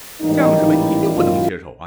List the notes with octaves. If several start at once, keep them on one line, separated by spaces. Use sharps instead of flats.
A1 G#2 E3 G3 A#3 D#4
E4
F#2 D#3 F4